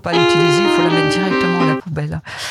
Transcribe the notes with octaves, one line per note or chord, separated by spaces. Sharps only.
F4 G#4
G4
D#4
D#4
D4 G4
C4 G4
C4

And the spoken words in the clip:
pas l'utiliser, il faut la mettre directement à la poubelle.